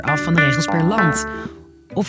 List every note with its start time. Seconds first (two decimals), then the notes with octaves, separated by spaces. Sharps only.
0.08 D4
0.38 D4
0.68 G2
0.98 A3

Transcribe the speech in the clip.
af van de regels per land. Of